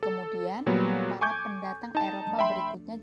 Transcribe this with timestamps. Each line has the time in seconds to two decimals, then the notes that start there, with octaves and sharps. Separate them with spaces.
0.03 A4
0.66 A#2 F#3 G3 B3
1.21 G#5 C#6 D6 G6 G#6
1.95 D#4 A5
2.39 E5 G5 B5 C6